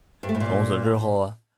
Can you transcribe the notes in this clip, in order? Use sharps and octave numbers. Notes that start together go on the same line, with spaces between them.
G2
A3
A2
A#2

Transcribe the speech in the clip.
从此之后啊，